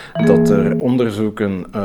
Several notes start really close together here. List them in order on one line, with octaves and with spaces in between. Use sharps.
E3 A#3 G#4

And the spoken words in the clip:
dat er onderzoeken